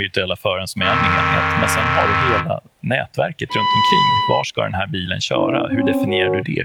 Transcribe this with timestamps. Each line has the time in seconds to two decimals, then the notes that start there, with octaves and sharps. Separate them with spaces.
0.80 F2 D#3 C4
3.55 B5
5.34 A#3 B3 D4 E4
5.69 C4 C#4
6.07 C#4 F#4 A#4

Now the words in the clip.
virtuella föraren som är en enhet. Men sen har du hela nätverket runt omkring. Var ska den här bilen köra? Hur definierar du det?